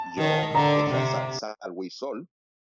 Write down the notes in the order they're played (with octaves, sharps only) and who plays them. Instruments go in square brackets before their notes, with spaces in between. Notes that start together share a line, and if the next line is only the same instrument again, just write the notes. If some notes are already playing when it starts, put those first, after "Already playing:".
Already playing: [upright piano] A5
[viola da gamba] D#3
[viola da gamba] D3 [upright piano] A#5
[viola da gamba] C3